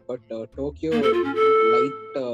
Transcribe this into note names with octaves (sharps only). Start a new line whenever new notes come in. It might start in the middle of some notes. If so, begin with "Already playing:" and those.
A#3
A4
F4
C#4
A4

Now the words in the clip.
But Tokyo light